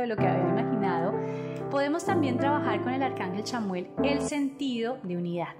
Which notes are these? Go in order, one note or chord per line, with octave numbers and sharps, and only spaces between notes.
C2 C3 E3 G4
F4
G4
G4
A4
G4
G4
A1 A2 G3 C4 F4
E4
G4
F4
G4
E2 E3 A3 C4